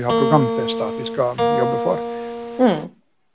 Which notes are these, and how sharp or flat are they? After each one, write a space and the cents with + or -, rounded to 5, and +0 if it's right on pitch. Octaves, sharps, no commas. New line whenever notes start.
A#3 -35
A#3 +15